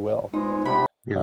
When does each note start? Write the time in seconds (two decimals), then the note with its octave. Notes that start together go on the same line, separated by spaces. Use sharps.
0.34 A#2 G#3 B3 D#4 C5
0.65 C3 C4 D4 F#5 B5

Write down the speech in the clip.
will. Yeah.